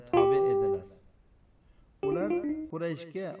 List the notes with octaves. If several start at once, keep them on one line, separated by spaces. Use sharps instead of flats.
F4
G4
G4
F4
D#4
F4
D4
D#4